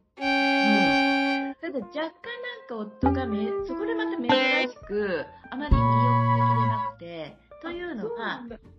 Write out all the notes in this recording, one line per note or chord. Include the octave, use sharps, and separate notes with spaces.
C#4 G5
F2 C#4 G4
E4
C4 D4 B4 C5
A#2 C#5 B5